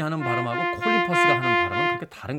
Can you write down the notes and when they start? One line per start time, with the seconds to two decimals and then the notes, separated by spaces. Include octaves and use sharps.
0.20 F4
0.51 F4
0.81 F4
1.12 F4
1.42 F4
1.71 F4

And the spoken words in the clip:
하는 발음하고 콜린 퍼스가 하는 발음은 그렇게 다른